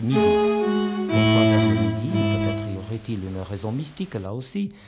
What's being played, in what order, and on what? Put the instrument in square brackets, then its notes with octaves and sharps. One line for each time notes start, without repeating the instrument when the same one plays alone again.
[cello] A3 [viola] G#4
[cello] G#3 [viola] F#4
[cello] A2 [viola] E4
[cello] G#2 [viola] E4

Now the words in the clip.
midi. Pourquoi vers le midi? Peut-être y aurait-il une raison mystique là aussi.